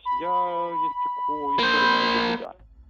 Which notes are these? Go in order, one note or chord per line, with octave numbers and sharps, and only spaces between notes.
B5
A#3 C5